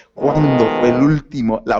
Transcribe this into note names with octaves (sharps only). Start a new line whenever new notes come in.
B2 D#3 F3 G#3 A3 B3